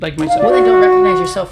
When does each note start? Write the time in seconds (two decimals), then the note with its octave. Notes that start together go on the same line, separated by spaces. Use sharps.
0.18 D#4
0.28 F5
0.38 D5
0.49 F#4